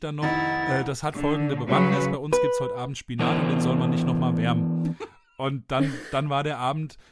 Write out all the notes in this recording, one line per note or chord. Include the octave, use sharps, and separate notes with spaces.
F1 D#3 D#4 E4 F#5 A6
D3
C#3 F#3 B4
B4
E3 B3 D4 E4 A#4 C5